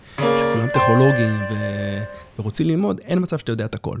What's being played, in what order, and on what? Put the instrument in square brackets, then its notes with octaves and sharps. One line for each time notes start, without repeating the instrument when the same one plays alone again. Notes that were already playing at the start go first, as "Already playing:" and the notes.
[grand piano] C#3 A#3 [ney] D5
[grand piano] C5 G5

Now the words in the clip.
שכולם טכנולוגיים ו... ורוצים ללמוד, אין מצב שאתה יודע את הכל.